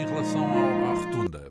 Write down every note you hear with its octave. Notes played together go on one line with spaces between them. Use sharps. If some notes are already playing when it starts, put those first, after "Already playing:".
Already playing: A#2 F3 G#3 D#4
F4
F4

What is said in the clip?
em relação ao, à rotunda?